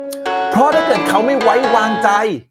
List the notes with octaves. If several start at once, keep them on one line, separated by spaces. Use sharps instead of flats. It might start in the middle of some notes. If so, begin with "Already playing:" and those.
Already playing: C#4
F#3 F#4 A4
E3 F#3 E4
D3 D4
E4
B2 B3
C#3 A3 C#4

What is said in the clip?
เพราะถ้าเกิดเขาไม่ไว้วางใจ